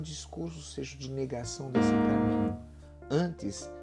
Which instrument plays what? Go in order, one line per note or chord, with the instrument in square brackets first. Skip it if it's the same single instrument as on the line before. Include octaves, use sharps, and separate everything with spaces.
[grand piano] G#2 A#3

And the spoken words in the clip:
discurso seja de negação desse caminho. Antes,